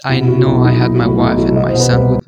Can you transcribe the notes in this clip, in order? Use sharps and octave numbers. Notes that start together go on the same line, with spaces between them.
B2 E4
E4
B2 F#4
F#4
B1 E4
B1 D#4
B1 E4
F#4
A2
E4
B1 E4
E3 F#4
B2 D#5
C5
B2
B4
C2